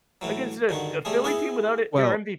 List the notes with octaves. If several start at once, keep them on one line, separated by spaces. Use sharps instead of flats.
A2 E3 F#3
G2 D3 D#3 F#4
C3 G3 A3 G#4
B3 E4 G#4 D#5 F#5 G#5